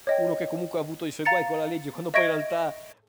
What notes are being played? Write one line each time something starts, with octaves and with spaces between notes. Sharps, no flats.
C#5 D#5 G5
F5 A#5 A6 C#7
D#5 E5 C#6 G#6 A#6 D7